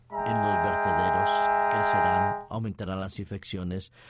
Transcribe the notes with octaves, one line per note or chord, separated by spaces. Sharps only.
G#3 E5 G5 G#5 A#5